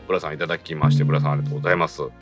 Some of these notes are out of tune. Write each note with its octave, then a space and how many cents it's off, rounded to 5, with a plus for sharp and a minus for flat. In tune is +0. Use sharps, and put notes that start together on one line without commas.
D3 -35 A#3 +0